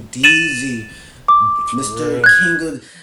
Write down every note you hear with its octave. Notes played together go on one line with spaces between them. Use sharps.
A6 D#7 E7 F#7
D6
F#6 G#6